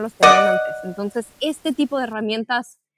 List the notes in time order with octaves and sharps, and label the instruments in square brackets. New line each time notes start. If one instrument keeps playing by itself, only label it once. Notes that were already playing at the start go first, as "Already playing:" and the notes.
[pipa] D5 D#5 F#5